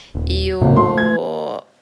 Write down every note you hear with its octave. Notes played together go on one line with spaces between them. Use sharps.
D#1
G#1 A2 C#3 A#3
A3 C6
G#6